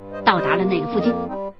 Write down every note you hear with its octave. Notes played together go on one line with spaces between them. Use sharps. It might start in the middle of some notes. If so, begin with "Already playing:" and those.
Already playing: G2
G3 C5 D#5
C3 C5 D#5
A#3
F2
D#5
A#3 A#4 D5
G3 C4 D#4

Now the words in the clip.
到达了那个附近。